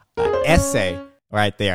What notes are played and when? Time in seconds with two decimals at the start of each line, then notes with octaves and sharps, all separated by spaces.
0.17 A#4
0.25 G#4
0.33 C5
0.41 D5
0.49 C#4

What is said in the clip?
an essay right there.